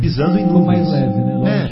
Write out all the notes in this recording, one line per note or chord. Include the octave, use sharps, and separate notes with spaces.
F#3 G3 D#4 C5 G5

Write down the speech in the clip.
Pisando em nuvens. mais leve, né? É, Lógico.